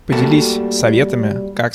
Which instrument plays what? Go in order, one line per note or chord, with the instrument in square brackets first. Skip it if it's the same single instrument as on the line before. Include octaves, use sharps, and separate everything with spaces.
[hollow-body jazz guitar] G3 A3 A#3 F#4 A5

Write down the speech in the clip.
поделись советами, как